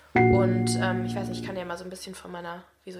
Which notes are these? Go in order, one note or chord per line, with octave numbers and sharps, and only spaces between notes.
A#1 F#4 F#5 C7